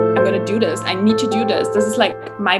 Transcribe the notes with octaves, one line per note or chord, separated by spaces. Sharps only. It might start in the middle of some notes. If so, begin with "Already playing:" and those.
Already playing: A2 F3 A3 A4 C5
C5
A4
G4
A4
C5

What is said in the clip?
I'm going to do this. I need to do this. This is like my